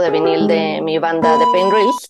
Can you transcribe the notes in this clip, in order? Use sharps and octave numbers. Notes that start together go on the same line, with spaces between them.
G#4
G4
G#3
A#3 B5
B5